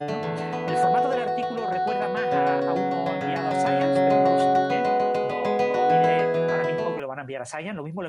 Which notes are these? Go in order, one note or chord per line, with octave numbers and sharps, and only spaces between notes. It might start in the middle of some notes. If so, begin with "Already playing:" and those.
Already playing: D3
A3
E2
A3
B3
F#4
F#4
F#4
F#4
F#4
F#4
F#4
F#4
B3
F#4
B3
C#3
F#4
F#4
F#3
F#4
F#3
C#3
F#4
F#3
C#3
F#4
F#3
G#3
F#4
F#4
F#4
B3
G#3
G#3
G#3
B3
G#3
B3
F#4
E3
E4
G#4
E3
E4
E4
A3